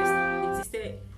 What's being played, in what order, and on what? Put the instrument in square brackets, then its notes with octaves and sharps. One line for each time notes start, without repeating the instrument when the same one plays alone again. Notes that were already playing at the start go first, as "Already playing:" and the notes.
Already playing: [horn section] F3 C4 G4